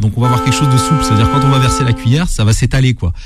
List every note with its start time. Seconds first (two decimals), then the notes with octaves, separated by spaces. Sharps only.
0.24 C4 A4